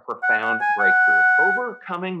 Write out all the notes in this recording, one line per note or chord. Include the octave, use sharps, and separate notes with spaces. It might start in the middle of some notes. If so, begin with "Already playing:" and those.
F#5
F#5
G#5
F#5